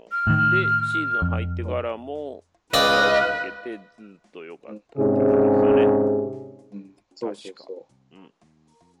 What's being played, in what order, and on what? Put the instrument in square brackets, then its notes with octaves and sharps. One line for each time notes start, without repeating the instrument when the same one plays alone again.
[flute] F6
[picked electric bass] A2 D#3
F2
[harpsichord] C#2 D5 G5 [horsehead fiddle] B4 [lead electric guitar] D#5 [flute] F5
[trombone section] G#2 C3 C#4 G#4